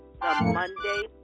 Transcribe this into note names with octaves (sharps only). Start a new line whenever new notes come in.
G5 A5 C6 D6 F6 F#6
F2 A2 A3 A#3 C#7
G#6
D6 F#6